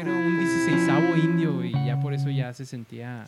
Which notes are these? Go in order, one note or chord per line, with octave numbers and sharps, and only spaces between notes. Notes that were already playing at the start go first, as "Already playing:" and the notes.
E4
F3 C#4
C#3 F#5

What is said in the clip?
creo un como- 16 indio y ya por eso ya se sentía...